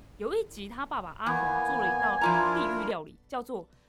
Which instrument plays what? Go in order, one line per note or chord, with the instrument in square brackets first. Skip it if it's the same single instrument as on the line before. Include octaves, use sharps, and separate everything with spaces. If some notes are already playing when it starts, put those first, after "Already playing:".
[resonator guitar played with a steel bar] E2 [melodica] A#3 B3 [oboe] G#5
[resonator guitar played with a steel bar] F3 F4 A#5 [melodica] D4 E4 A#4